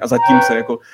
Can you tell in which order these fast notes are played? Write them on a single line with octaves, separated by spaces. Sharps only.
A#5 G5 C#5 B4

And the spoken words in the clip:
A zatím se jako